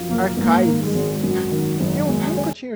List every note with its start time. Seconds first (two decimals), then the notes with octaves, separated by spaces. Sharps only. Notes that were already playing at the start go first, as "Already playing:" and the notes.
Already playing: F#2 F3
0.09 F#1 A#3
0.37 G#2 A#3
0.66 D#3
0.80 G#3
0.94 G#1
1.22 F#2 F#3
1.51 D#3
1.80 F#1
2.09 G#3
2.37 C#4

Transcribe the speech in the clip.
Archives. Eu nunca tinha